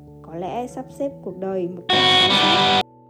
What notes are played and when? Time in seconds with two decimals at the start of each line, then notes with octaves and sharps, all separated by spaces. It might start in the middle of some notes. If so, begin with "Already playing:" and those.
1.90 G#2 F#4
2.30 G3 B3